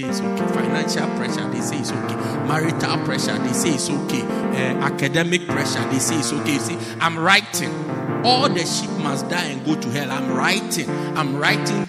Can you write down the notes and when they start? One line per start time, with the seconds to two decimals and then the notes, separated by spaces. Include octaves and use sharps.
0.03 C4
0.09 G3 A#3
0.23 G3 A#3
0.39 F3 A3
0.49 A#3
0.53 F3 A3
0.69 F3 A3
0.99 G3 A#3
1.18 A3
1.28 D#3 G3
1.43 C3 D#3
1.59 A#2
1.88 A2
2.03 A#2
2.18 A2 C3
2.34 A#2 D3
2.48 C3 D#3
2.63 A#2 D3
2.78 C3 D#3
2.93 C3 D#3
3.08 G3 A#3
3.23 A3 C4
3.39 A3 C4
3.54 G3 A#3
3.69 F3 A3
3.89 D#3 G3
4.08 G3 A#3
4.29 A3 C4
4.43 G3 A#3
4.59 F3 A3
4.74 D3 F3
5.49 A2 C3
5.78 A#2
6.04 A2
6.08 A#2
6.24 A#2
6.38 A2
6.54 A#2
7.54 F3
7.65 D#3
7.76 D3
7.89 A2 C3
8.08 A#2 D3
8.28 C3 D#3
8.41 G3
8.48 D3 F3
8.68 F3 A3
8.88 G3 A#3
9.01 A#3
9.08 A3 C4
9.69 G3 A#3
10.11 C4
10.19 A#3
10.28 F3 A3
10.88 D3 F3
11.48 D3 F3
11.63 D3 F3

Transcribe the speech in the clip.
it's okay. Financial pressure, they say it's okay. Marital pressure, they say it's okay. Uh, academic pressure, they say it's okay. You see, I'm writing. All the sheep must die and go to hell. I'm writing. I'm writing